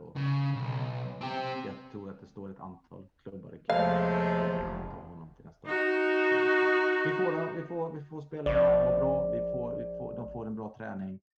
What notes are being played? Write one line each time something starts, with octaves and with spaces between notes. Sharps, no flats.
C#3
B1
C4 G4
D#2 C3 F3 G#3 A3 F5
F1
D#4 F#4
A#1 D5